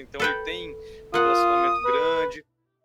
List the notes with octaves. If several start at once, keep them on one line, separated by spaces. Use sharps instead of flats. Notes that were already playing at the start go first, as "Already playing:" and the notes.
A4 B4 G5
A#3 F4 F#5 D#6
B4